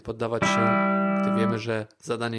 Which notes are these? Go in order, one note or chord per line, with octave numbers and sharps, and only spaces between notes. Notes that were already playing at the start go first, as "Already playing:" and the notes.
G3 E4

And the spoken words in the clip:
poddawać się, gdy wiemy, że zadanie